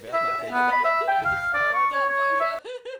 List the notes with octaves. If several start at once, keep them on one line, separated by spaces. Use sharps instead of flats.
E5
B3
B5
E5
G5
F5
D5
C#6
C#5
C#5
E5